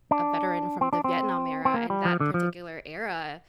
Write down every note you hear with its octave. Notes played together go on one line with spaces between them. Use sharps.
D4
C4
D4
C4
C4
A#3
G3
F3
D3
F3